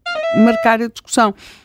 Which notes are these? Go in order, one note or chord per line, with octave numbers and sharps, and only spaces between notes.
F5
D#5
E5